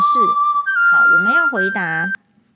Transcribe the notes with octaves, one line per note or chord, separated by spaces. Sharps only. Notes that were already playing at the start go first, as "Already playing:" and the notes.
Already playing: D6
G6
F6
G6